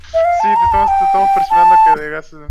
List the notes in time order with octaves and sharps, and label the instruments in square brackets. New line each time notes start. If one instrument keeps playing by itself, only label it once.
[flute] E5
F5
A5
A#5
A5
G5
A5